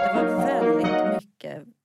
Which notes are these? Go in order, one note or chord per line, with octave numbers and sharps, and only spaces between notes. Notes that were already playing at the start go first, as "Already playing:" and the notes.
Already playing: F#3 C#5 F5
A#3 D#4
F#3
A#3 D#4
F#3 D#5 F#5